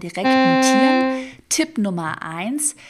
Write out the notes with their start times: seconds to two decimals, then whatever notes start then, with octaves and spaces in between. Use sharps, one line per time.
0.24 C4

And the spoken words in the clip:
direkt notieren. Tipp Nummer eins,